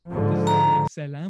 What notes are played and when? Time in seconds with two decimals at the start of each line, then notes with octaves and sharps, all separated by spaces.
0.11 G#2 D3 F3
0.47 A#5